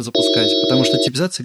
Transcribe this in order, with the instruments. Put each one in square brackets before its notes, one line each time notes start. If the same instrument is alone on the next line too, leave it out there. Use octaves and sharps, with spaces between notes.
[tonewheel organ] D#4 E4 F#4 A#4 C#5 E5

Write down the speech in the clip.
запускать, потому что типизация